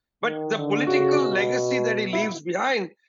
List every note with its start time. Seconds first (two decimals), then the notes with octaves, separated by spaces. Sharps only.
0.24 D#3
0.56 D3
0.87 C#3 F#4
1.19 B2
2.13 E4